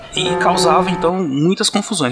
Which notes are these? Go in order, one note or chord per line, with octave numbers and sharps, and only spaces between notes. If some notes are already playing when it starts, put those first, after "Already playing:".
F#3
F3
F#3